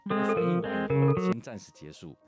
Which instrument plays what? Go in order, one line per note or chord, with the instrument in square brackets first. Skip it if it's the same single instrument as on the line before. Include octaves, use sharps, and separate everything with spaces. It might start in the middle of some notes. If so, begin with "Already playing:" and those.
[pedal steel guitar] G#3 C4 [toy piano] A4
[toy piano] A4
[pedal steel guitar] F3 [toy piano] A#4
[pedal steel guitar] G#3 C4
[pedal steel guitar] C#3 [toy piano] A#4
[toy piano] A#4
A4
[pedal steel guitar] F#3